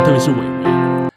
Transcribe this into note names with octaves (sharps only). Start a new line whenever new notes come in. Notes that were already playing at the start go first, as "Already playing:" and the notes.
Already playing: C3 F3 C4 F4 C5
C3 F3 C4 F4